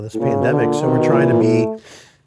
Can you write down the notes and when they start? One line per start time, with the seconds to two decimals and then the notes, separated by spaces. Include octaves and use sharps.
0.14 A2
0.19 A#2 C#3
0.40 B2
0.50 D3
0.60 A#2
0.80 D#3
0.87 C3
0.98 B2
1.11 A#2 E3
1.31 A#2
1.41 A2 A3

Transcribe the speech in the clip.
this pandemic. So we're trying to be